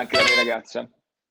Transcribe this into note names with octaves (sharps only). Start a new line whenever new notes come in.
E5
C#5
C5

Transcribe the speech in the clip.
anche la mia ragazza.